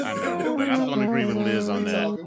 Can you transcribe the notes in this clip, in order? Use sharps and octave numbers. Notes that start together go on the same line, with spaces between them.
C#5
F4
D#4
C#4
C4
G#3
A#3
G#3
G#3